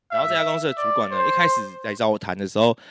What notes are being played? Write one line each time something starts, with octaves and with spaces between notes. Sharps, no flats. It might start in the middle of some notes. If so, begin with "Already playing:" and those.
E5
D5
C5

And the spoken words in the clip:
然后这家公司的主管呢，一开始来找我谈的时候，